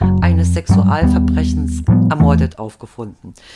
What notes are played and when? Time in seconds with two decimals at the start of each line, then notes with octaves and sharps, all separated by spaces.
0.01 F#1 F#3
0.22 F2
0.69 G2 F#3 G3
1.02 D#2 G3 B3
1.88 A2 F3 G3 B3
2.20 E2 E3 A3